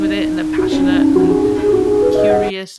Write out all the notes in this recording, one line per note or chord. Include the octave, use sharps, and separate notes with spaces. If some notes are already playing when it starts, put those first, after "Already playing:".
Already playing: D#4
F#4
C#4
D#4
D#4
F#4
G#4
G#4
D#4
G#4
F#4
G#4
B4
D#5
F#5